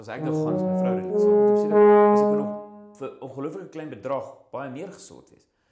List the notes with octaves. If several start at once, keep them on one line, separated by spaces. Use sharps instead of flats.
D#3
F#3
G#3
G#3